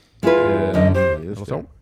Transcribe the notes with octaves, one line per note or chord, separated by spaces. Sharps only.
G#3 E4 F4 B4
F#2 D3 D#5
G4 C5